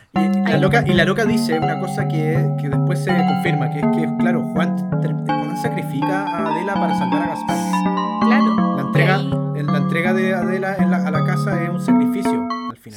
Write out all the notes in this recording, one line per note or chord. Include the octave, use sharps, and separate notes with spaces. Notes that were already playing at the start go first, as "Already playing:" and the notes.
G3 F#5
D3
G3
A#3
G5
D3 F#5
D3
D3
D3
F#3 G5
F#5
G5
D#3
A#3
A#3
F#3
D#3
D4 G#5
D#3
D4 A5
A5
A3
B5
A#5
F#3 G#5
G#5
A5
D4 A#5
F#3 G#5
B5
A3
C6
A3 C#6
D6
C#6
F#3
D3
D3
F#3 D6
A3
A3
F#3
D3 D#6
F#3
B3
B3
C#6